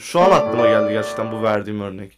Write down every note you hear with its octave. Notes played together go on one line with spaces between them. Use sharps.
A3 D5
A2
D5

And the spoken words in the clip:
Şu an aklıma geldi gerçekten bu verdiğim örnek.